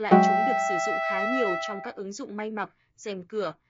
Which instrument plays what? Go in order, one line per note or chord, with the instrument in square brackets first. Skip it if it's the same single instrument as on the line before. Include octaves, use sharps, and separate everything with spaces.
[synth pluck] F#3 G#3 F#4 [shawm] E5 [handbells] G5